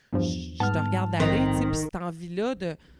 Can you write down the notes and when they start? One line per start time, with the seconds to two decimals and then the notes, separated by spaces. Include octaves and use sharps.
0.13 E2 G2 F3
0.60 G#2 G3 B3 A5 F6
1.20 A#1 D#3 C4 F#6 A6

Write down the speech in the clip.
je- je te regarde aller, tu sais, puis cette envie-là de,